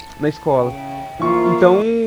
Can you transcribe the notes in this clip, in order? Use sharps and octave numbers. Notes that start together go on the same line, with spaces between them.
C#3 G5
E3 F3 A#3 E4 F4 C#6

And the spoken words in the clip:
na escola. Então,